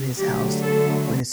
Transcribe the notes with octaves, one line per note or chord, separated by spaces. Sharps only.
D3 F#3 A3 G4
A4